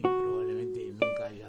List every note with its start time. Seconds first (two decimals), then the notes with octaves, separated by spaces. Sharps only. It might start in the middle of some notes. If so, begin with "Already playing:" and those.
0.05 F#4
1.02 D5